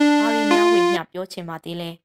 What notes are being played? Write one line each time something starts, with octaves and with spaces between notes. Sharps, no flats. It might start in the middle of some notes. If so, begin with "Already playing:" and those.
Already playing: D4
F4